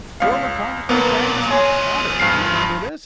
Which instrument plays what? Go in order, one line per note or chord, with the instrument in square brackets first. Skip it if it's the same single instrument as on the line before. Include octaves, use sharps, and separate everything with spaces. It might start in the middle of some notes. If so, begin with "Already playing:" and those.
[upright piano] C#2 F5
[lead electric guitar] B1 A#2 [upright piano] A#3 B3
[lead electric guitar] F3 G#4 [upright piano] C#5 G#5 C6
[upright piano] G2 F6 C7